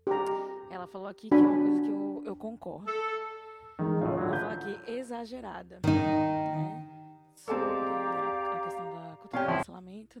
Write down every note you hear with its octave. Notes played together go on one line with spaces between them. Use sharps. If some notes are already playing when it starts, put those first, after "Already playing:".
G4 A#5
D4 F#4 G#5 B5
A4
D#3 E3 G#3 D#4
A2 C#3 F4
D3 F#3
B4 G6
D#3 D#4
G#3 C4 G4 A4 D5 F5 A5 A#5
C3 C#4 G4 C#5 D5 F5 G#5 F6
C#2 F3 E4 C6